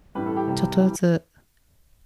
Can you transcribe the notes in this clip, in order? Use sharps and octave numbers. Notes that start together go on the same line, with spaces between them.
A2 E3 G3 B4
A4
G4
C3 G3
E3 G3